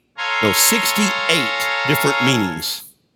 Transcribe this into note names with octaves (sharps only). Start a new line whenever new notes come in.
A4 C#5 F5 G#5 A#5 C6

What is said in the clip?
no, 68 different meanings